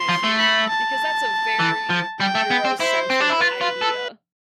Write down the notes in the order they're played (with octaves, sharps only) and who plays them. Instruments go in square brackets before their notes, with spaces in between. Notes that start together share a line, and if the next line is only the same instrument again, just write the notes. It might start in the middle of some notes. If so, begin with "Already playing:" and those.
Already playing: [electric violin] C6
[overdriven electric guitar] F3
A3
[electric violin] B5
A5
[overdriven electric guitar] E3
F3
[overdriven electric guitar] G3 [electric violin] G5
[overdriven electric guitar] A3
B3
C4
[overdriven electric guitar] E4 [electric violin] C5
[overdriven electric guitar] C4
D4
E4
[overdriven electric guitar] F4 [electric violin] B4
[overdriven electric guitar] F4
A4